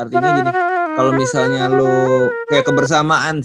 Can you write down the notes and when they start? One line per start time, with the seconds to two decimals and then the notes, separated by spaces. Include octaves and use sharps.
0.13 F4
0.21 F#4
0.28 F4
0.36 F#4
0.44 F4
0.52 F#4
0.61 F4
0.69 F#4
0.76 F4
0.86 D#4
1.10 E4
1.17 C5
1.26 B4
1.34 A#4
1.46 B4
1.58 F#4
1.70 F#4
1.83 F#4
2.07 C5
2.19 B4
2.31 A#4
2.47 A#4
2.57 C5
2.64 B4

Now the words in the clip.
Artinya gini, kalau misalnya lo kayak kebersamaan